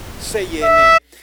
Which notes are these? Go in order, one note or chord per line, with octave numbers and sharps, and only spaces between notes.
E5